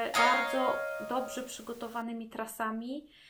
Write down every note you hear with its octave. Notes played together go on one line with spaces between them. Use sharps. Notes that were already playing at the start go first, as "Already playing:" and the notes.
C#5 D#5 F5 A#5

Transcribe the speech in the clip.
bardzo dobrze przygotowanymi trasami,